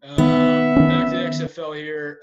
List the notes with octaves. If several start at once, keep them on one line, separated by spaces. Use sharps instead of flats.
D#3 B3 E5
D#3 C#4